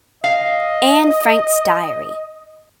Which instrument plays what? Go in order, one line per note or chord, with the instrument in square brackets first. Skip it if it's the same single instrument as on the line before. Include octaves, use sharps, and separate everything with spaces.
[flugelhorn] D#5 [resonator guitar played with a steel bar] F5